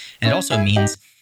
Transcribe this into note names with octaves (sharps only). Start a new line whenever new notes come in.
C#4 E4
E4 G#4
D#4 G4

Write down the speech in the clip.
And it also means